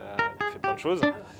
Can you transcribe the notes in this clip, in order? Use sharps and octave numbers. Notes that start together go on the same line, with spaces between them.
A#4
G#4
G4
D4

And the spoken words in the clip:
as, fait plein de choses. Ah